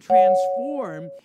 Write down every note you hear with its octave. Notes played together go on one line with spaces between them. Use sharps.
C#5 F#5